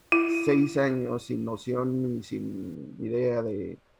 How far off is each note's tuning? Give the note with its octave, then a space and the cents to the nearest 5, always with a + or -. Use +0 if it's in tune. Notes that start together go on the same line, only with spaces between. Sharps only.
E4 +25